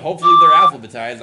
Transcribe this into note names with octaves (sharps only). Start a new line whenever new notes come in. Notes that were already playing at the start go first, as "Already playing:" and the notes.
D6